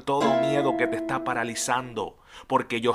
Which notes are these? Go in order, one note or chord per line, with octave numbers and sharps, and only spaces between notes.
A#3 E4 F4 E5